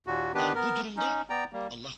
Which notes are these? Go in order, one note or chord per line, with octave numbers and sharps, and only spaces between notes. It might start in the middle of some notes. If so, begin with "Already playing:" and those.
D#2 A#2 F#4
D#3 B3 D4 G4 B4
B3 A#4
C#4 D#4
B3 D5 G5 A#5
G3 A#3